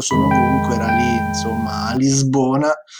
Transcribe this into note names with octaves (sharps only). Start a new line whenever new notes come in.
F2 D#3 G#3 B5
G5
G5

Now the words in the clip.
sono ovunque, era lì, insomma, a Lisbona,